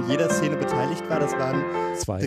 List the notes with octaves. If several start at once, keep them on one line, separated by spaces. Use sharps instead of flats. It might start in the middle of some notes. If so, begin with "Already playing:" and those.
Already playing: G2 F3
D5
G2 C5
G4
F3 A4
F2 G4
C5
F3 C5
A4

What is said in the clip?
jeder Szene beteiligt war. Das waren Zwei.